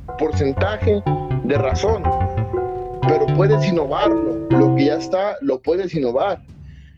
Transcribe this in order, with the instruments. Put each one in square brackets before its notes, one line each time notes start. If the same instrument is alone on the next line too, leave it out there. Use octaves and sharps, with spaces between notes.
[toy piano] B4 F#5 C6
[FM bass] F#2
[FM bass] F#2 [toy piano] C5 E5 A5 C6
[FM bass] F#2
[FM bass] D3 [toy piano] D4 F#4 C5 G5 B5
[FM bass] C3
[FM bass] A2 [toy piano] G4 C5 F#5 C6
[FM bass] E2
E2
[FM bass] E2 [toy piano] G4 C5 G5 C6
[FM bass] F#2
A2
[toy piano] F#4 B4 F#5
[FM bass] C3 [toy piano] F#4 B4 E5 G5 B5
[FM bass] D3
[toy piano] C5 E5 B5
E4 A4 D5
[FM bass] C3 [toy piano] E4 G4 C5 F#5 C6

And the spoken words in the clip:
porcentaje de razón, pero puedes innovarlo, lo que ya está lo puedes innovar.